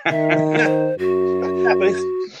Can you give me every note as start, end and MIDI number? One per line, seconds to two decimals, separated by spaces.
0.10 0.90 51
0.10 0.43 76
0.65 0.95 72
0.99 2.12 42
0.99 2.23 66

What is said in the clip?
but it's